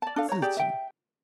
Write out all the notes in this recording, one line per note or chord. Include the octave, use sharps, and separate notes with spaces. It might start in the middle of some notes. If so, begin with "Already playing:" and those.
D5 A5
D4 A4 F5
C#5 A#5
G4 G#4 D5
E5 G5